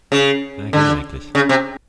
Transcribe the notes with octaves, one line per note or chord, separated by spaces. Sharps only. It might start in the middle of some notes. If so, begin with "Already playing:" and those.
C#3
D3
C#3
C3